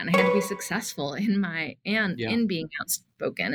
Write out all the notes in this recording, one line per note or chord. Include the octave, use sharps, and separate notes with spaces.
B4 C#5